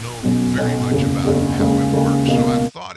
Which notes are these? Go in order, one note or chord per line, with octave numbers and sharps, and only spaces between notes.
B1 B2 F#3 C#4
B1 B2 F#3 C#4
F#1 E2 C#3
F#1 E2 C#3
D#2 C#3 G#3
D#2 C#3 G#3
C#2 B2 A#3